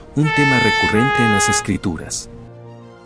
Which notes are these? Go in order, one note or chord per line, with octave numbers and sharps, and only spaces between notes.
A4
G#4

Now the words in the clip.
un tema recurrente en las escrituras.